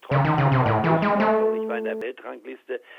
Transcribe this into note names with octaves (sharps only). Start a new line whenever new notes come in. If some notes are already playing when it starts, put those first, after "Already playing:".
C#3
D#3
C#3
C3
A2
E3
G#3
A3